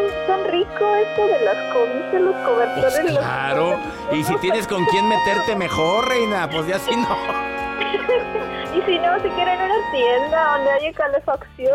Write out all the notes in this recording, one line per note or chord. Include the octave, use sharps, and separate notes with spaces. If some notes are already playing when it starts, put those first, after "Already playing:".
Already playing: D#3 A#3 C#4 D#5
D#5
C3 F#3 C4
F#5
G#2 F3 A#3 C#4 G#5
A#5
G#2 F3 C4 A#5
C6
A#2 F#3 A#3 C#4
A#5
G#5
F#2 C#3 F#3 C4
A#5
G#2 F3 A#3 C#4 A#5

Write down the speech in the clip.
tan, rico esto de las cobijas, los cobertores. Pues claro, y si tienes con quién meterte mejor, reina, pues ya si no. y si no, si quieren una tienda donde haya calefacción.